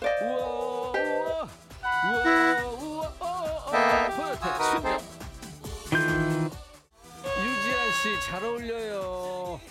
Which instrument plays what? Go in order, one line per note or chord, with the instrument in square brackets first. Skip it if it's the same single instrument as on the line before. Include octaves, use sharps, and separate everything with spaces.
[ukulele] C5 D5 D#5 [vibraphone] F5
[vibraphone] A#4 C#5 G#5
[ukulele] G4 [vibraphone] B4 C5 D#5
[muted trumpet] F#5 [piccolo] B5
[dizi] E4 [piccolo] A#6
[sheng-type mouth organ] A#3 B3 A4 D#5 E5 G5
G4
F4 F#4 G#5 D#6 E6
D#4 F#4 A#4 B4 D#6
C4 D#4 G#4 A4 C5
[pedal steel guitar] D#3 E3 F4 G6
[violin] C#5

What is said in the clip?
우와 우와 우와 우와 코요태 순정 유지한 씨잘 어울려요.